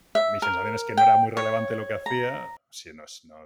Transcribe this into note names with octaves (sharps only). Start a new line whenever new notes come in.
E5
A#4
G5
C#5
A#5